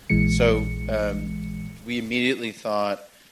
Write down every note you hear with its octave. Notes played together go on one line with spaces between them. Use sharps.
A#1 A#2 E3 G#3 C#7